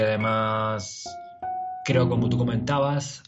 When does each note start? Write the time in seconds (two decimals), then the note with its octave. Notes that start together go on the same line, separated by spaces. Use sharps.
0.20 C#7
1.06 F5
1.42 F#5
1.90 F2
2.16 B1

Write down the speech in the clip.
además, creo, como tú comentabas,